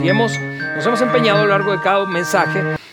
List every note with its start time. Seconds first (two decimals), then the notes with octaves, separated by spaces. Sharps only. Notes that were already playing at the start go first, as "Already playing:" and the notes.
Already playing: C#3
0.08 A6
0.34 C#7
0.60 D#3 G6
0.85 D6
1.10 D6
1.35 G6
1.61 A#5
1.87 D6
2.12 D#3 G6
2.38 G6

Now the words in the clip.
Y hemos, nos hemos empeñado a lo largo de cada mensaje